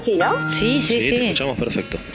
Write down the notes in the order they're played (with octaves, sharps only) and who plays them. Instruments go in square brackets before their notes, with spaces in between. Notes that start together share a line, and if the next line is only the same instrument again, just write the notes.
[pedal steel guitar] D#3 F6